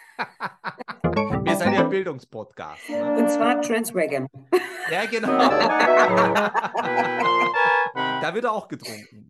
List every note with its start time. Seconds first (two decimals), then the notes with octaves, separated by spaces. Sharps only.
1.04 E2 F3 G#3 A#3
1.16 G#2 A4 C#5 C#6 D7
1.30 A1 D2 C3 G3
1.47 G3 D4 E4 G4
1.65 G#2 B3 G4 A#5 E7
1.77 E3 A3 C4 D4 B4 D5
2.90 A#3 D4 D5
5.26 D#3 F#3 B3 C4
5.50 D#2 F#3 D4 G#4 D5 E6
5.69 D#4 D5 F#5 G#5
5.86 B3 D#4 F#4 E5
6.09 C#2 A2 F#3
6.35 G#3
6.83 B2 A#3 E4 B4 G5
7.21 A#2 F3 C6
7.54 A#4 B4 C#5 G#5 A5
7.95 C3 D#3 F#5 G5 B5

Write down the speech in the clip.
Wir seid ja Bildungspodcast. Ne? Und zwar Transwagon. Ja, genau. da wird auch getrunken.